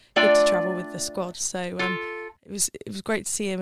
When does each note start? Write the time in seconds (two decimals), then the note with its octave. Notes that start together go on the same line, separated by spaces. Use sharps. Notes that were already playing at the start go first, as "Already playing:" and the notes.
0.16 A3 D4 F4 D5 G5
1.79 F4 A4